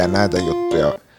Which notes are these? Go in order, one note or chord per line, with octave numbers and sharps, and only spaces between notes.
F3
F4
G3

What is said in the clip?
ja näitä juttuja,